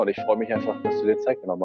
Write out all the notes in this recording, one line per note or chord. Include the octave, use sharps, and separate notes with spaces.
F5
C#4
G#4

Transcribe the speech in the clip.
und ich freue mich einfach, dass du dir Zeit genommen